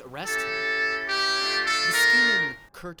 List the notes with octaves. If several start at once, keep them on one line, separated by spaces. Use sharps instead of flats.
C#4 E4 G4 A4
G4
A3 D4 F4
A4
A#4